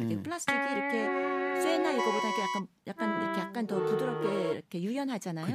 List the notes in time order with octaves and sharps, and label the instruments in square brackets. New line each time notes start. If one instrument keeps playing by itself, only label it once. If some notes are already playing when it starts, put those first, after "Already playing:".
[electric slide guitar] C#4
[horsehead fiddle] F#4 C#5
[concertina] B5 C#6
[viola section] G3 [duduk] E4
[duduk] D#3 [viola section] F#4 A4
[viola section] E4 A#4 C#5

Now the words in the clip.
네. 플라스틱이 이렇게 쇠나 이거보다 이렇게 약간 약간 이렇게 약간 더 부드럽게 이렇게 유연하잖아요.